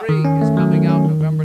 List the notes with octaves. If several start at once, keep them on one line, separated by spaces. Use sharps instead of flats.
D#3
C#4
A3
F#3
D#3
C#4
D#3
D#3